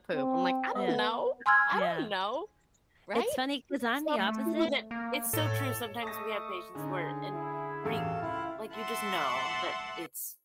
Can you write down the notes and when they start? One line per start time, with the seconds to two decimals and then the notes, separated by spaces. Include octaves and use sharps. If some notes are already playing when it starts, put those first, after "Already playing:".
0.14 C4
0.74 B3
1.46 G#5 C6 E6 F6 G#6
4.19 A3
4.91 A#3
5.33 A2 A4 C#5
6.03 A3 D#5 A5 C#6 D#6 A#6
6.75 D3 C#4 D#4 G#4
7.31 E4
7.84 A1 E2 G2 F#4 A4 F5
8.22 C#2 E4 F4 F5
8.73 E5 F#5 A5 C6 D6 E6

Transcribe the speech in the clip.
poop. I'm like, I don't Yeah. know. I Yeah. don't know. Right? It's funny because I'm the opposite. It's so true. Sometimes we have patients where and where you like you just know that it's